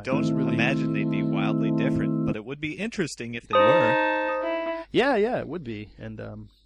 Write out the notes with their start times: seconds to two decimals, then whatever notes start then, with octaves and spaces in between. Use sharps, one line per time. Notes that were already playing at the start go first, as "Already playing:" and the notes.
0.12 D#3 A3 C4 E4
3.53 D#4 C5 A5 D#6
4.42 E4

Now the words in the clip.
I don't really... imagine they'd be wildly different, but it would be interesting if they were. Yeah, yeah, it would be, and um,